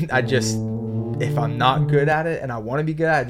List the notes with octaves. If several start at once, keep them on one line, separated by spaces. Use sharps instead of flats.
A#2
A2
A#2
A2
A#2
D3
D#3
D3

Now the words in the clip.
I just if I'm not good at it and I want to be good at it, I